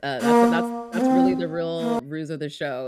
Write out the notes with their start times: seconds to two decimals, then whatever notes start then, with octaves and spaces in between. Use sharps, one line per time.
0.21 A#3
0.93 A#3
1.01 C4
1.80 A#3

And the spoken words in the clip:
Uh, that's that's that's really the real ruse of the show.